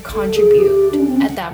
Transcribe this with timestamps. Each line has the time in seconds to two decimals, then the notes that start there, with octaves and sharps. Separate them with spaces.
0.14 A4
0.36 G#4
0.59 G4
0.93 D4
0.99 C#4
1.07 C4
1.15 C#4